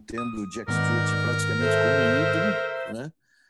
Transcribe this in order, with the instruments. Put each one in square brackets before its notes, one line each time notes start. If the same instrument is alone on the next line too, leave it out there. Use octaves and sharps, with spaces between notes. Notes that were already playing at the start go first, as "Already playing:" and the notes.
[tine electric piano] D#6
[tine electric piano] G#2 D#3 B3 [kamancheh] D#4 D5 [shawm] A#4
[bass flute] A4 [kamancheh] C5 E5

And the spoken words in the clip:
tendo o Jack Stewart praticamente como ídolo, né?